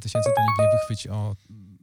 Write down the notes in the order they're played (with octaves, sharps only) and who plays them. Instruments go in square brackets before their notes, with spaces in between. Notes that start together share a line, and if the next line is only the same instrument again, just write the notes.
[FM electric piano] D#5
C#5
G#5
C#6
D#5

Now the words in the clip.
tysięcy, to nikt nie wychwyci, o